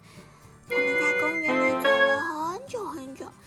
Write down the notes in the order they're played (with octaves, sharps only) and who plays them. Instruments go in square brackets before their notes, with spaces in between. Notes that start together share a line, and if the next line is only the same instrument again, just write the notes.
[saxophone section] F#3 G3 B4 [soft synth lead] C7
[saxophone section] F3 A3 C4
[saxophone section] A3 F4 C#5 [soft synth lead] G#6